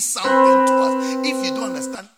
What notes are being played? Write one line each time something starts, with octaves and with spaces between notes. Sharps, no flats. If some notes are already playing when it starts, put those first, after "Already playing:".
C4 B4